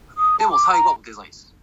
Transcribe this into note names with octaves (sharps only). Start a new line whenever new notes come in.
D#6
A5
D6
A#5